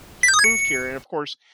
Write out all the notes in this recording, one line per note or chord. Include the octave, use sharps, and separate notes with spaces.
B6
G6
D#6
G#6
C#7